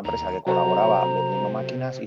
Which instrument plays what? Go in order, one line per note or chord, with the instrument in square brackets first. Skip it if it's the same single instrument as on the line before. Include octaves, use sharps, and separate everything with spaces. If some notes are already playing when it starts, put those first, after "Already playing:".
[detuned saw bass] D#2 [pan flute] A#5
[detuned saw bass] C3 [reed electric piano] F#3 F#4 A4 [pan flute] C5 [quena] A#5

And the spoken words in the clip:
empresa que colaboraba vendiendo máquinas y